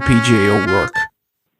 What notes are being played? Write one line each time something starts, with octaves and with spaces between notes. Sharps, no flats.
C#4
F4
A5